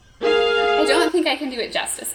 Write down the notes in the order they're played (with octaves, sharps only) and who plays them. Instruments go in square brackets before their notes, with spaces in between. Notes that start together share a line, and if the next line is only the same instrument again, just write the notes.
[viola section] G#4 F5 [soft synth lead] A#4